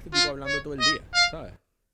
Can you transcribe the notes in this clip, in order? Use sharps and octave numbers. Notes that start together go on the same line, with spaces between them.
F4
C#5
D#5
F5